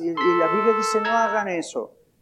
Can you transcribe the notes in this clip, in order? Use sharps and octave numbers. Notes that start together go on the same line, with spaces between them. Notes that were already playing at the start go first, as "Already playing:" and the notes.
A4 C6 B6
A#5 E6 G#6